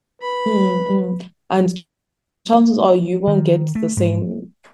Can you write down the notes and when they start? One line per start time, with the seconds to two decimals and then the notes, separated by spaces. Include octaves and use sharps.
0.22 B4 B5
3.27 D#3
3.75 A3
3.97 G#2